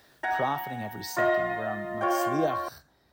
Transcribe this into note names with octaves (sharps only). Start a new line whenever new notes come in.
F#5 G#5 A#5
F4 D#5
F4 C#5 G5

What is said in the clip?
profiting every second, where I'm matzliach